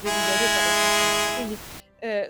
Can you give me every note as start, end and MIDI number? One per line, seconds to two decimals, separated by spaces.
0.06 1.46 56
0.06 1.46 64
0.06 1.46 68